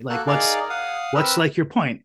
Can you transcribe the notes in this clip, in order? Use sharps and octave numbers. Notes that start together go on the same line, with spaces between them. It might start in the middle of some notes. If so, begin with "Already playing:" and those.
A#3 F#4 A4 A#4 F#6
D#4 G#4 A#4 D5 F5
F5 F#5 D#6
C4 A#4 B4 E6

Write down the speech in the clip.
Like what's what's like your point?